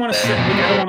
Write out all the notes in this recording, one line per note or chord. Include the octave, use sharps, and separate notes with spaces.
C5 D#5
A#2
F2 B2
G3 G#3
G#4 C5